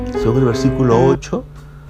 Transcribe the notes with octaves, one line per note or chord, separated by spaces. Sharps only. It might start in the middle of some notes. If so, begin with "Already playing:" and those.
Already playing: B3 C4
G#4
C3
F3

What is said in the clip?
según el versículo 8,